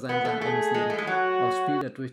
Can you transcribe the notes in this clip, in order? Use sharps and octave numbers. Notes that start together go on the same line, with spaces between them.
B3
A3
A3 G#4
G#3
A3
G#3
F#3 F#4